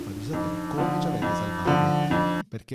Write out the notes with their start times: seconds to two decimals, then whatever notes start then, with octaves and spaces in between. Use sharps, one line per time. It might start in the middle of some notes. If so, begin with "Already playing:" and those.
Already playing: D4 F4
0.33 F2 D#4
0.78 D3 F3
1.22 F2
1.65 D3 F3
2.10 F2 D4